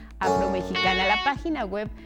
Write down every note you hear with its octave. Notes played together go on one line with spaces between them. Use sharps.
F#2 D3 C#4
F#4